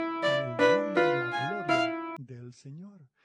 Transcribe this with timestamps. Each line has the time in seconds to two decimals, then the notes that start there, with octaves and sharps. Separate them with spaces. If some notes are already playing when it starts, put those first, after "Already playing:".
Already playing: E4
0.23 D5
0.59 D4 B4
0.96 F4 B4
1.32 G#5
1.69 E4 F5